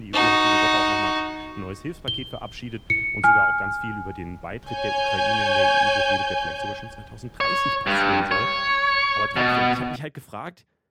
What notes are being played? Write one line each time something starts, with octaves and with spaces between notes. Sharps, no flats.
D#4 F#4
G7
C#7
G#5 F6
C#5 G#5 G6
C#5
G2
C#5
B2